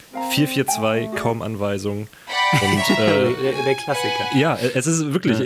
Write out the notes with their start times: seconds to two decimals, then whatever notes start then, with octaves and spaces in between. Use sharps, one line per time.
0.13 C4 A#4 F5 A#5
0.37 D5
0.68 A3 G5 G#5
1.12 F#4 G#4 D5
2.28 D5 F#5 G5 B5
2.78 C#5 E5 A#5
3.22 F#4
3.53 G#5
3.91 B4 F#5 G#5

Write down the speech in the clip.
4-4-2, kaum Anweisungen und, äh, der, der, Klassiker. Ja, es ist wirklich, ja.